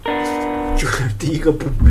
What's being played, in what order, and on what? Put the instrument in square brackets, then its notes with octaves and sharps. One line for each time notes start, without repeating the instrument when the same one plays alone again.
[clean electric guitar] B3 D4 A#4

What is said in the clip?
就是 第一个不